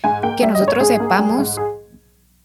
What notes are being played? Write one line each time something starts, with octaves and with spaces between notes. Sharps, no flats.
G#2 G#5
A#3 G5
G3 E5
D#5
G#2
C#5
G#2 G#4
A#3
G3
G#2
G#4